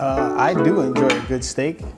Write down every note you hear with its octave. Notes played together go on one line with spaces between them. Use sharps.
D4 F#4 A4 D5 F#5
A3 E4 G#4 B4 F#5
A3 D4 A4